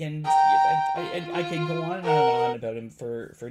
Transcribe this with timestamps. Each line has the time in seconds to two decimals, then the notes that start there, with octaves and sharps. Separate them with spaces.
0.25 G5 A#5
0.96 F4
1.32 F4
2.03 A#4 F#5